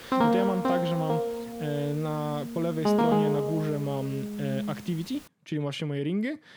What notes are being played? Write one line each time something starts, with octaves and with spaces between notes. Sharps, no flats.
C4
A#3
C4
A#3
G#3
A#3
G#3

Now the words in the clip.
No to ja mam tak, że mam e, na, po lewej stronie na górze mam e, activity, czyli właśnie moje ringy,